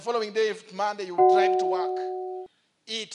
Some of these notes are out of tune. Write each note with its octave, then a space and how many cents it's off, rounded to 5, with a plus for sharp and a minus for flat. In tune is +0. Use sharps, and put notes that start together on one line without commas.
F#4 +0 D#5 -40 F#5 +0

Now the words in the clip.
following day, Monday, you drive to work, eat